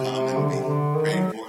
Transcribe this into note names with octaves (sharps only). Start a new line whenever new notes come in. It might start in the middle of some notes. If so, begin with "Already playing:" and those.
Already playing: C3
D3
C3
D3
D#3
F#3